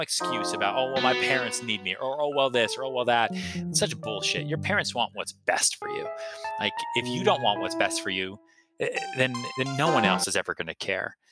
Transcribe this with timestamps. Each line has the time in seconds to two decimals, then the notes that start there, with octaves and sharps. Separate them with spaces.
0.20 F2 F3 D#4
0.97 B3 F#4
2.32 E6
2.54 A#5
2.68 A4
3.11 F5
3.30 F#3
3.43 F2
3.55 F3
3.72 D#3
4.03 D5
4.22 G4
4.37 D3
4.57 G2
5.82 G#4
6.05 E5
6.44 A5
6.77 A#5
7.02 B2
7.27 G#5
7.56 E4
8.96 G5
9.34 C6
9.66 F5
9.86 C4 D#4 F4 C5
10.04 F#3 A4 A#4 E5